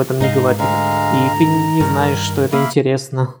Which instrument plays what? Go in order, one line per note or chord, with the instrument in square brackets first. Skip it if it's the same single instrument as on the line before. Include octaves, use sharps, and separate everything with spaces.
[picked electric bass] G#2 [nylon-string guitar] D#4 D#5 F5 [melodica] A#5
[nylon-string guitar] D2 D3 [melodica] G#3 F5 [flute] A#5
[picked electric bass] G2 [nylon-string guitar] D#3 [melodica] A#4
[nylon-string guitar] A#3 [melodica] E5 F5 [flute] B5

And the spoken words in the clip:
этом не говорит. И ты не знаешь, что это интересно.